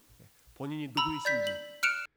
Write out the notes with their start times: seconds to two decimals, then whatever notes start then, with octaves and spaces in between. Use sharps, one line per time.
0.97 A#5 B5 E6
1.25 D5 G6 B6
1.47 F#7
1.83 F6 F#6 C#7 D7 E7 F7